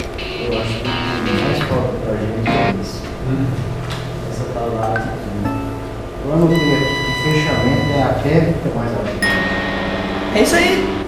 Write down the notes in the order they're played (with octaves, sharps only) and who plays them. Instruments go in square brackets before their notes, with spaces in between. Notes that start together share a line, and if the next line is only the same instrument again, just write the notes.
[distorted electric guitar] E2 G2 [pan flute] F#4
[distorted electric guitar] E3 A#3
[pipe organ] E2 [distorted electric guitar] F3 [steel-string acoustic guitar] C4 [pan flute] A#5
[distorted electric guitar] F#2 B2 [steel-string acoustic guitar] F3 B3 [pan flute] F4
[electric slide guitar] F2 A#3 F4 [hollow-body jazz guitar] A#2 D3 G3
[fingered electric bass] B2 E3
[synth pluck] A2 C#4 A5 E6 E7
[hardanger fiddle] B5
[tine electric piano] B1 E2 A2
[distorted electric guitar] G2 C#4 [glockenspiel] A#6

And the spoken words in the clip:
eu acho que o que mais falta para a gente é isso. Hum. Essa palavra aqui. Eu anotei aqui que fechamento é a técnica mais. É isso aí.